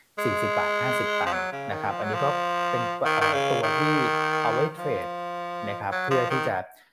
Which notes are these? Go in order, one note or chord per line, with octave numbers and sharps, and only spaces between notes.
G#3
F3
F#3
C#3
D#3
F3
F#3
F3
D#3
D#3
C#3
D#3
F3
F#3
F3
D#3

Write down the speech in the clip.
40 บาท 50 ตังค์นะครับอันนี้ก็ เป็นตัวที่เอาไว้เทรดนะครับเพื่อที่จะ